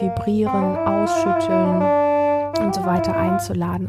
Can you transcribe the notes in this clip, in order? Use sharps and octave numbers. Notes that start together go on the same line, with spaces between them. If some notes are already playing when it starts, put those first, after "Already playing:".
Already playing: A#3
C4
D4
E4
F4
E4
F4
E4
E4
D4
E4
D4
E4
G4
F4
E4
E4
F4